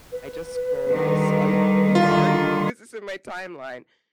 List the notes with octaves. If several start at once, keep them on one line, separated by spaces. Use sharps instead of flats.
B4
D3 D#3 G3
D3 D#3 G3 F4